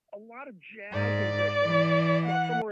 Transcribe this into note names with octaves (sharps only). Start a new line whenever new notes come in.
G#2 D5
E3
F#5